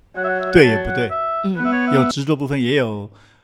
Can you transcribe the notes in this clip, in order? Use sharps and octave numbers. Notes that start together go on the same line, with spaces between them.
F#3 F#5
E5
F#5
E5
F#5
F#3 A5
F#5
E5
B3 B4
E5
C#5
E5